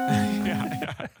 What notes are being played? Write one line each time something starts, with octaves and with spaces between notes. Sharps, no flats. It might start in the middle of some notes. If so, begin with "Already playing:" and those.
Already playing: C4 F#5
G#3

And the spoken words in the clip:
Ja, ja.